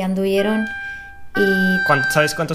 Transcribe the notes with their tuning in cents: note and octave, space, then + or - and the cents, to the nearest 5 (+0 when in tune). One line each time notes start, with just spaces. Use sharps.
G5 +20
G5 +0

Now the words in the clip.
anduvieron y... ¿Sabes cuánto